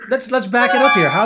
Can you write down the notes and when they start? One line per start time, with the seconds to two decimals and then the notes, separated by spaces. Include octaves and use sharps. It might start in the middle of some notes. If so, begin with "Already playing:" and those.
0.61 C#5
0.68 F#5
0.76 G#5
0.83 D6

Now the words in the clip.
let's let's back it up here. How